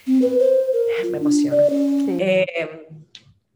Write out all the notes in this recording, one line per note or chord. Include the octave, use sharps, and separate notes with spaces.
C4
B4
C5
A#4
F4
D4
D5
C#4